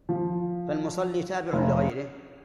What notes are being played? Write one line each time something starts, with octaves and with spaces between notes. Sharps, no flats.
F3
F1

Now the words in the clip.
فالمصلي تابع لغيره